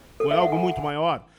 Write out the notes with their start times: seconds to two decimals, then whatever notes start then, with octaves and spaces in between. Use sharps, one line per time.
0.20 A4
0.31 E5
0.42 F#5
0.52 G#5